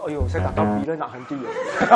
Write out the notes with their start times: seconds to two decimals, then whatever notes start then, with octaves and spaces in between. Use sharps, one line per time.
0.20 F2
0.37 F#2
0.51 F#2
0.57 G#2